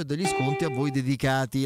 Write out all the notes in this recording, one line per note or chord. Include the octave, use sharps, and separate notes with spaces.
G4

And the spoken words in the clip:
e degli sconti a voi dedicati.